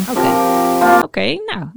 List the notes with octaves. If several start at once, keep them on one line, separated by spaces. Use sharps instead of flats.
F3 C4 G4 A#4
F3 A#3 F4 C5